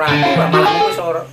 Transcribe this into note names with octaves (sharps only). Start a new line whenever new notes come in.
D3 D4
E4 F5
E3
F#4
A4 G#5
A4